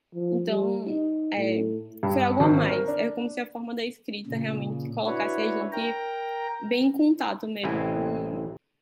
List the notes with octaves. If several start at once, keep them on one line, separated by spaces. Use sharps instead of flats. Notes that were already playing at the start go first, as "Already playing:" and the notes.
F3
G3
D#4
A2
G2
G#1
A#4
D4
A#2 C#3
D4 E4 F#4 B4 C#5
A#4 G5 A#5
A1 C3 C4 E4 G#5